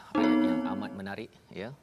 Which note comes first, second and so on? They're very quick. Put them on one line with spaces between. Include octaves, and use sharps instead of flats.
D#4 B3 C4 C#5